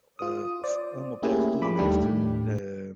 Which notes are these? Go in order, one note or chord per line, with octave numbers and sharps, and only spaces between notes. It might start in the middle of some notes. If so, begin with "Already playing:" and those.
F4 D#6
C5 D5
A3 A#3 C#4 E4 G4 G#4
F3 B5 D6
D#2 D#3 G3 A3 D4 G4
A2